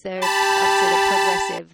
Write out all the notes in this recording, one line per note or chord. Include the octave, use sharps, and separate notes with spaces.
G4 A5 B5